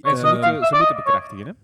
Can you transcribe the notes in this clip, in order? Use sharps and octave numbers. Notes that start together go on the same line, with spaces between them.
C#5
D#5
F5
E5
D5
D#5
C#5